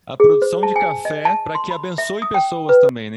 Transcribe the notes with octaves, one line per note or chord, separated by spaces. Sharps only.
G#4
C5
A5
G#5
D#5
A5
C6
B5
E5
D#6
G5
B4